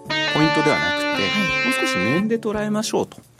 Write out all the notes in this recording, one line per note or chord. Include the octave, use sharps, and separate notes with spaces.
D#4
D4
C4